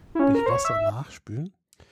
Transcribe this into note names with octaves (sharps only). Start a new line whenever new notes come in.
E4
C#4
A#4
C5
C#5
E5